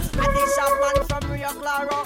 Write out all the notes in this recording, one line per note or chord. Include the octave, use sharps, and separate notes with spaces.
C#5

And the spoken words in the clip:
I the short man from Rio Claro.